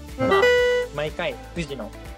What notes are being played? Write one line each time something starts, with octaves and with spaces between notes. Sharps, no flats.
C4
G4
B4